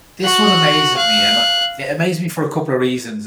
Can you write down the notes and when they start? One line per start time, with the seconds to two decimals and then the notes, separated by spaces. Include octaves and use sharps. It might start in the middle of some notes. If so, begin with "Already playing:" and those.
0.24 F#4 F#6
0.97 F5 F#6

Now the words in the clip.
this one amazes me and it amazes me for a couple of reasons.